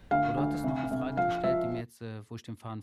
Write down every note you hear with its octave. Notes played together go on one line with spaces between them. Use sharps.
D2 F5
D2
C3
C3
F3 F5
F3 E5